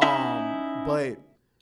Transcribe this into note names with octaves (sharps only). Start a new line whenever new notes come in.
C#4 D#4 E4 E5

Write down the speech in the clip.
Um, but